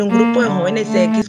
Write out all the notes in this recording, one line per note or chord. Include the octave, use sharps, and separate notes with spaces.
A#3
D3
A3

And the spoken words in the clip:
un grupo de jóvenes X